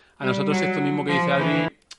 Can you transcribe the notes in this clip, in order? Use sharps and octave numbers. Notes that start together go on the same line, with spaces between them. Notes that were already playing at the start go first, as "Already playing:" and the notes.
G3
F#3
F3
E3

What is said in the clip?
A nosotros esto mismo que dice Adri